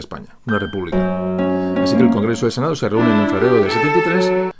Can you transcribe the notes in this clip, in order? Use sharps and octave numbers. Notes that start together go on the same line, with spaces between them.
G6
F#2
C#4
C#4
A#3
D4 E4
G4
A4
F#3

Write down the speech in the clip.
España, una república. Así que el Congreso del Senado se reúne en febrero del 73